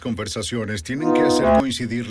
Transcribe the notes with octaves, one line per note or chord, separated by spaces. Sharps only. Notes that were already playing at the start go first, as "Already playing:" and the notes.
B3 D#4 F4
D2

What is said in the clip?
conversaciones tienen que hacer coincidir